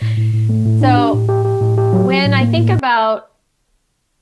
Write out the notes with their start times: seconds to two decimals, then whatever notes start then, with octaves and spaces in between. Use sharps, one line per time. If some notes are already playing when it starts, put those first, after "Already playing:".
0.02 A2
0.17 A2
0.33 A2
0.49 A3
0.65 A2
0.81 D4
0.97 G4
1.13 A2
1.29 G4
1.45 G4
1.61 A2
1.78 G4
1.93 F#3
2.10 F#3
2.25 A2
2.41 A#3
2.57 A2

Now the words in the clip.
so when I think about